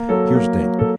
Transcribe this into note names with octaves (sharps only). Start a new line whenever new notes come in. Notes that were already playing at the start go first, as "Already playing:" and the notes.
Already playing: A#3
F#3 A4
A#3
F#3
A4